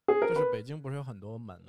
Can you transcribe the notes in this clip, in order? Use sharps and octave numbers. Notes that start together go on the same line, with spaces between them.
G#4
A#4
B4